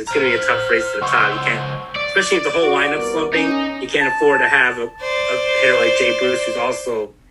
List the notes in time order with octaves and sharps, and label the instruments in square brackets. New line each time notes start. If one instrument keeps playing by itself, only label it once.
[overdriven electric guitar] C5 A#5 [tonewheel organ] F6
[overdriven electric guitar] C#2 C5 [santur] C#5 D#5 C#6 [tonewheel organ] F#5 C6 E6
[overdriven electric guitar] D5
[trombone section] F#4
C2 B3 A#4
[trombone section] C#4 [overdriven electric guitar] D#4
[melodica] A5
[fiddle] C5 D5